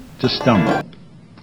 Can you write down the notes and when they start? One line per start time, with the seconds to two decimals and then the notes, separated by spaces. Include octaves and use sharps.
0.24 G#4
0.41 D4
0.55 D3 A#3 E4
0.67 C#4 C#5 G5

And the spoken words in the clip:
to stumble.